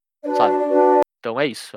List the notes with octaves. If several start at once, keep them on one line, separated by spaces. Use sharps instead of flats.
D4 F#4 B4 D5
D5
D5
D5
D4 F#4 B4